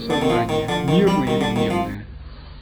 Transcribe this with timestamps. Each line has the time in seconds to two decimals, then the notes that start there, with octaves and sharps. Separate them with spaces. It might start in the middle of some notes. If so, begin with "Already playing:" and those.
Already playing: A#3
0.10 D3 C4
0.22 D#3
0.30 F3
0.38 C4
0.49 D#3
0.69 D3 F3
0.88 D#3
0.98 C4
1.07 G3
1.27 D#3 G3
1.41 D3
1.56 D#3 C4
1.70 F3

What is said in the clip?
сознания, мирное или гневное.